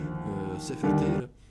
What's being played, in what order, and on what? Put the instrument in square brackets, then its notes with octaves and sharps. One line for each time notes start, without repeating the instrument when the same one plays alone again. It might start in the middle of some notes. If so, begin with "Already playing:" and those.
Already playing: [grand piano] D#2 D3 F3
D#2 D3 G3